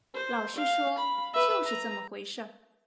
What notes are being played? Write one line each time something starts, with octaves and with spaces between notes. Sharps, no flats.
C5
F5
B5
B4 E5
A#5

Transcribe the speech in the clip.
老师说就是这么回事儿，